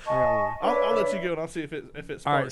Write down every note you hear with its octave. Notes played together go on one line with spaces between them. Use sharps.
D#5 G#5 A5 C#6
D4 B4 C#5 E5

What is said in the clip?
I got one. I'll, I'll let you go and I'll see if it if it sparks All right,